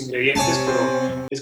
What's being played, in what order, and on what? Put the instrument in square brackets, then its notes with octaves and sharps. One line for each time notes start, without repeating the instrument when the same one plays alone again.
[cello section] C3 [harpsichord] C#5 G#5 A5
[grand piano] C4